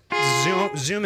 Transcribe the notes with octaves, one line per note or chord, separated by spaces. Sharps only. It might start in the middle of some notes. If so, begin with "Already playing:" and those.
F4 G#4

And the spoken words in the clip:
zoom, zoom